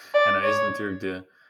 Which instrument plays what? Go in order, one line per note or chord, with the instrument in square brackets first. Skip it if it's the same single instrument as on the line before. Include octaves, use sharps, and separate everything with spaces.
[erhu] D5
C#5